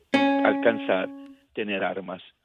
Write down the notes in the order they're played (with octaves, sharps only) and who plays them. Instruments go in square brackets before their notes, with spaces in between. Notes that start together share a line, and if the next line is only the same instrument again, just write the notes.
[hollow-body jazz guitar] C#4